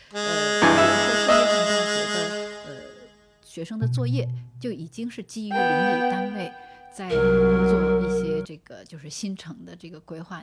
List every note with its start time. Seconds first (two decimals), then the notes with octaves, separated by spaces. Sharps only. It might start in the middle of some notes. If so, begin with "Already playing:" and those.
0.13 G#3
0.62 G2 E3 G#5
0.78 E5
1.29 D#5 E5
3.82 B2
5.52 B3 G5
7.10 C2 F#3 A#4